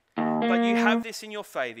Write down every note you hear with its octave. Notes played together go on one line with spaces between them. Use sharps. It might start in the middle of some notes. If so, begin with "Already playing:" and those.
D#2
A#3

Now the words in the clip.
But you have this in your favor.